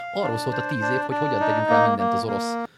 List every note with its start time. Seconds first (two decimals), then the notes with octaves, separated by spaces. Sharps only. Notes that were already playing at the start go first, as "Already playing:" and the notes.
Already playing: F5
0.23 D4
0.52 C5
0.81 D4
1.10 D4
1.40 D#4
1.69 A#3
1.98 A#3
2.27 A#3